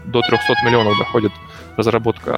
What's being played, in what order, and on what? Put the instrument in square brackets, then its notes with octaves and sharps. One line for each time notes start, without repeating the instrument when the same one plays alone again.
[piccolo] F#5
G#5
G#5
G#5
A#5
B5
C#6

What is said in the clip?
до 300 миллионов доходит разработка